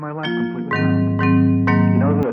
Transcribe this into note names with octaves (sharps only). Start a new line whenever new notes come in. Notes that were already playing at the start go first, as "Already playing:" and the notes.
F3 A#3 F4
G#2 D#3 F#3 C4
G#2 D#3 F#3 C4
G#2 D#3 F#3 A#3